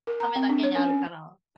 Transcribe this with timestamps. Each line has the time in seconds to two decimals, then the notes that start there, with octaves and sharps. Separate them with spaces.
0.07 A#4
0.20 A#5
0.36 C4
0.49 D4
0.63 C#5
0.75 C#4
0.90 C#4